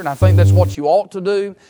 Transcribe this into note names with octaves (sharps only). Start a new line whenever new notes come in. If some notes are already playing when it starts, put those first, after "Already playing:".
G2